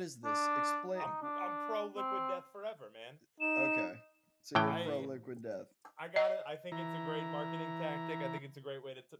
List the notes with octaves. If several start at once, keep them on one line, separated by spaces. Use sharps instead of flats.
D4
D#4
D4
C4
D#4 E7
A2 E3 G5
D#5
E3 A#5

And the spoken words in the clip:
is this? Explain. I'm, I'm pro liquid death forever, man. Okay. So you're I, pro liquid death. I got it. I think it's a great marketing tactic. I think it's a great way to t-